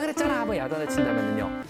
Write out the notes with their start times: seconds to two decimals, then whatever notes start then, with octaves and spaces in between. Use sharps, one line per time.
0.17 E4
0.25 D4
0.87 C4
0.98 D4
1.08 C4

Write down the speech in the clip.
그랬잖아 하고 야단을 친다면은요